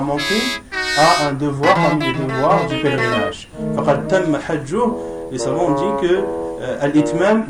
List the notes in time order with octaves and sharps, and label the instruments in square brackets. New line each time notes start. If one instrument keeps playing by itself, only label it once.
[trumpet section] E4 G#4 C#5
D#4 F#4
[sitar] A#2
E3
E4
D#3
A3
E3
D#4
C#4
A3
D#5
[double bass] D#3 A3
D#4
[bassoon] E2
A#2
C#3
E2
A#2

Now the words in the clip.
manqué à un devoir parmi les devoirs du pèlerinage. Les savants ont dit que euh, al-itmam